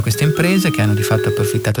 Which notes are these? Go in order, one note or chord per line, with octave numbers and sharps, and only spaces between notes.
G#4
F#4
E4
D#4
D#4
D#4
F#4
G#4
F#4
G#4
G#4
F#4